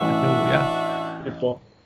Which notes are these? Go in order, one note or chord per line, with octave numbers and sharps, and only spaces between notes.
A1 E3 D4 F#4 E5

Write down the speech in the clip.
两千五呀。没错，